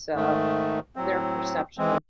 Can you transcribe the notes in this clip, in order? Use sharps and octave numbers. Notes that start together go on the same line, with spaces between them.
G#2 D#3 A3
A2 F#3 C4
E3 G#3 C4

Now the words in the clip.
uh, their perception of